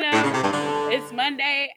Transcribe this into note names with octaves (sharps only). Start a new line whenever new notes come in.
A2
C#3
C3
G2
D3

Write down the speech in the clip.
know, it's Monday